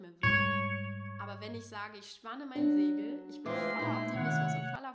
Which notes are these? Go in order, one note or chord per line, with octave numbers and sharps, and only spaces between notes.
G#2 G3 C#5
F#3 D4
E3 G#3 A3 F4 C5 G5 C6 D6
A#2 D#4 E4
C3 D#3 C#5 F#5